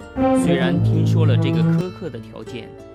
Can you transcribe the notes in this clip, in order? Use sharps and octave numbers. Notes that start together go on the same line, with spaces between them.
C4
F3
A1
E3